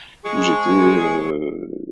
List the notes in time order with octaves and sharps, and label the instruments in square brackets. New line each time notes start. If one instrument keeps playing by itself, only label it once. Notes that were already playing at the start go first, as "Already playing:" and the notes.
[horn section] F3 G#3 [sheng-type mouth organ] G#4 C#6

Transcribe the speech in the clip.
où j'étais euh,